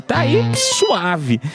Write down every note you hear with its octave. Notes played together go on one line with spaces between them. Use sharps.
A#2
C5
B5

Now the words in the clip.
Tá aí suave.